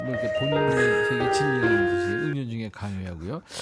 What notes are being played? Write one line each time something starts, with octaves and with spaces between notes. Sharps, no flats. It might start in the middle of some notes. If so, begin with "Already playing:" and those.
Already playing: D#5
D#5 A#6
D#5 F7
A#4
G#4 G6
G#4 G#6
G#6
G4 G#6
G#6
F4 G#6
G#6
G#6